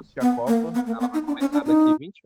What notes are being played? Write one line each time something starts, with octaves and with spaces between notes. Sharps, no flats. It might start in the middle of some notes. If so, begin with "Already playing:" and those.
B3
A#3
B3
A#3
B3
D#4
D4
C#4
D4
D#4